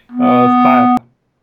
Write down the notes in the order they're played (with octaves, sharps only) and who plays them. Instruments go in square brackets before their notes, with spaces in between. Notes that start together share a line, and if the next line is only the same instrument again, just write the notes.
[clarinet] B3